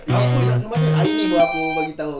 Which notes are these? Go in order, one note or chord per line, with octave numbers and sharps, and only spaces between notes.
B2
D#3
D#4
G5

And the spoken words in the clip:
Ini- nak ke mana? Hari ni baru aku bagi tahu